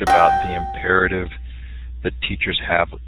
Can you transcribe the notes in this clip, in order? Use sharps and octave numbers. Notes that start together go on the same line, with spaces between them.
F#4 G5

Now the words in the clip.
about the imperative that teachers have